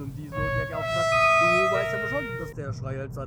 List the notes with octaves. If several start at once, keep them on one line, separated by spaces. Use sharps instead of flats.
C#5
E5
D#6
A#4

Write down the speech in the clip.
Und die so, die hat ja auch gesagt, du weißt aber schon, dass der Schreihälzer